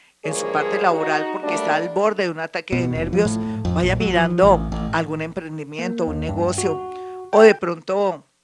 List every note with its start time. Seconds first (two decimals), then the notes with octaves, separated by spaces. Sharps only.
0.25 G2 F3 G#3 A#3 G#4 C#5
0.91 D#4 F#4
1.43 F#3 G3 A3 A#3 D4
2.72 B2
2.95 F1
3.13 F3
3.25 A2
3.65 F2
3.83 A#1
4.00 F#3
4.14 F3
4.43 A1
4.72 A1
5.79 A#3
6.07 D#2
6.29 G2
6.58 F#4
7.33 G5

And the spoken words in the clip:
en su parte laboral porque está al borde de un ataque de nervios, vaya mirando algún emprendimiento, un negocio, o de pronto